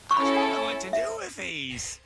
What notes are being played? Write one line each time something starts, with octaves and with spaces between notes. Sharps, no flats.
C#6
C#4 E4 A4 B5
G#5
A5
E5